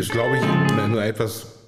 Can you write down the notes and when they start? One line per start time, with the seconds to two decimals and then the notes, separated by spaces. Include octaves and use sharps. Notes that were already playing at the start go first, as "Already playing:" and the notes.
0.10 A4
0.42 C#3 F3 G#3 C4 A4
0.65 G#4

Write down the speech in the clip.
ist, glaube ich, nur etwas